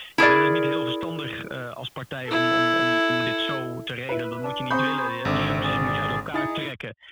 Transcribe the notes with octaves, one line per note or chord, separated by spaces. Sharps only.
E4 G#4 A#4 D5
E4 A4
E4 B4
D4
C4 G#4 C5 A#5 B5 C#6 G6
G#1 D3 E5 D6
G#4 D5
D#4 E4 G#4 A6 C#7